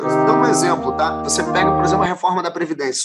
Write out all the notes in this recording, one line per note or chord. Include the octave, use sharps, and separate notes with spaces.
C3 D#3 C4 D#4 G4
D#2 D#3 A#3
D#4
D#2 D#3 A#3 F4
D#4 G4